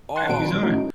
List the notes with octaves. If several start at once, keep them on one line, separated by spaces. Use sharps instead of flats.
F#5 A5 C6
A#1 D#3 F#3 C4 D7
A3 C#4 D#4 E4 F#4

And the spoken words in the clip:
Oh, Echt bizar.